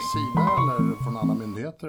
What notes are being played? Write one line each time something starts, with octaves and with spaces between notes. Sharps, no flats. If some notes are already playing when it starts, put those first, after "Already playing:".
Already playing: C6
A2
E3 G#3 B5
C6
C3 C#6
E3 A3 C4
C3
E3 A3 C4